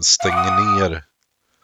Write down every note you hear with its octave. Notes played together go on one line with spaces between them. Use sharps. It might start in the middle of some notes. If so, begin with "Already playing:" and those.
F5
D6
F#5
D#6